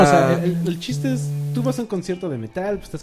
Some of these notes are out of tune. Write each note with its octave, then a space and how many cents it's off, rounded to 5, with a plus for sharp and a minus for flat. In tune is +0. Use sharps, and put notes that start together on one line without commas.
E3 +45
D3 -30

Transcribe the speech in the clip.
o sea, el, el chiste es, tú vas a un concierto de metal, pues, estás